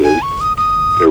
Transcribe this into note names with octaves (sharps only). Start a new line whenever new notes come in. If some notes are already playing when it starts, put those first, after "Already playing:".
G#5
C#6
D#6
D#6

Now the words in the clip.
is they're